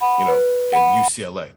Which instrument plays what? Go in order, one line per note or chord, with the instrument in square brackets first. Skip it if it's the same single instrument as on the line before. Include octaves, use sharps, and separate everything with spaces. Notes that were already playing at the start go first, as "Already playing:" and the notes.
Already playing: [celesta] F#5 B5
B4
F#5 B5